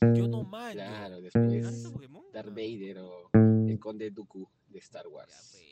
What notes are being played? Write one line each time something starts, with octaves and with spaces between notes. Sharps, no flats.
A#2
A#2
A2